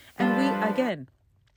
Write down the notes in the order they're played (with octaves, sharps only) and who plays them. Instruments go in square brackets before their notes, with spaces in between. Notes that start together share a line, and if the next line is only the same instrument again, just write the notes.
[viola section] F3 D4 B4 [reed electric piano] G3 [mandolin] F4 A4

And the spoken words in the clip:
And we, again,